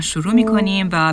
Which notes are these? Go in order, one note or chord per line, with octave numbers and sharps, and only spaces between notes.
A3